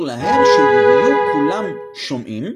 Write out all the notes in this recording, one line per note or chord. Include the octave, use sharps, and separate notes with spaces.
G#4 B4